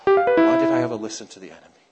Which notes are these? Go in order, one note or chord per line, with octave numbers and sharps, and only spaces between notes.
G4
F5
B4
E4